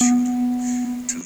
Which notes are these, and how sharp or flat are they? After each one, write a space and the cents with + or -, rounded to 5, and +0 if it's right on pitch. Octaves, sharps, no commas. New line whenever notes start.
B3 +0